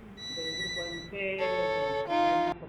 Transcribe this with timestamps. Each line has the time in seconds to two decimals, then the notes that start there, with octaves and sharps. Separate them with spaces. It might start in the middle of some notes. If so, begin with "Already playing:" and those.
0.19 B6
1.40 A4 C#5
2.08 D#4 F4